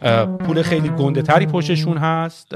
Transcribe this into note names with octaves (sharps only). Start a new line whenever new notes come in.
G3
F#3
F#3
F3
F3
D#3
E3
D#3
D#3
D3
D#3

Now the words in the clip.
پول خیلی گنده تری پشتشون هست.